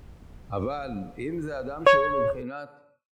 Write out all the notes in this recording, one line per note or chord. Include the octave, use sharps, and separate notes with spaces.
C#5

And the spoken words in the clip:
אבל אם זה אדם שהוא בבחינת